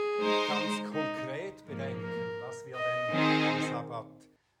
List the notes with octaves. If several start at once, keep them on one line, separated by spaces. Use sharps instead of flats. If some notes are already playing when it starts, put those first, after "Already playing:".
Already playing: G#4
G#3 D#4 C5
D#4
G#2 F3 A#3
A#4
D#5
D#3 C4 D#4 G#4 C5